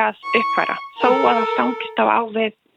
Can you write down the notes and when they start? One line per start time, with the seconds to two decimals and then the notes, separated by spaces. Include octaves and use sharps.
0.23 C#6
0.97 A4 A#4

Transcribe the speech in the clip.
að uppværa þó að það stangist á ávið